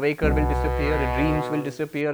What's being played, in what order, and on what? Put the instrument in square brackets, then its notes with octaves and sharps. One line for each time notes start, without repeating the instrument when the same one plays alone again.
[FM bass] C2 [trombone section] B2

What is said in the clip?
waker will disappear, the dreams will disappear